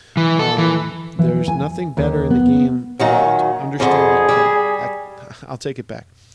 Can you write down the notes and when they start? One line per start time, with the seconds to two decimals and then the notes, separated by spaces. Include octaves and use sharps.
0.17 E3
0.39 A4
0.58 E3
1.19 E3
1.48 G#5
1.97 D#2
2.30 B3
2.99 A#2 D#3 F#3
3.80 F2 D3 G#4
4.29 G3